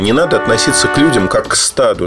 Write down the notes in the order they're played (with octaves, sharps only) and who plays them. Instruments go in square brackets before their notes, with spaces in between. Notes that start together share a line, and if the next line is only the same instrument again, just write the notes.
[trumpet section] D4 F#4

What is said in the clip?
Не надо относиться к людям как к стаду.